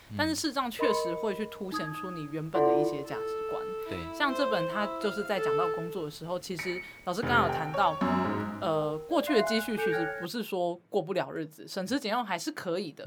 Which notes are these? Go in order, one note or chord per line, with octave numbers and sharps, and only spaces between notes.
A#4 D#5 B5 C6 C#7
D#4 D#6 G#6
E4 F4 A4 D5 F#5 C6
A4
E4
C5
E4
F5
A4
C#7
F1
G5
C#5
F#2
G#2
A#4 G5
D5
E5 F5 C6 F#6 C7
G#5 F#6
A4 G#5 G6 C#7 D7 F7
C#5 G5 F6 F#6 G#6 A#6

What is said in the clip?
但是视障确实会去凸显出你原本的一些价值观。对，像这本他就是在讲到工作的时候，其实老师刚刚有谈到，呃，过去的积蓄其实不是说过不了日子，省吃俭用还是可以的。